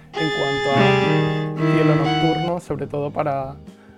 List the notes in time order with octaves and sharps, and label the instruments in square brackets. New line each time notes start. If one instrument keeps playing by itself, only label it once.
[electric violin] G#4 A6
[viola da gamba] C3 G3
D#3
D#3 E4
[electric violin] F#5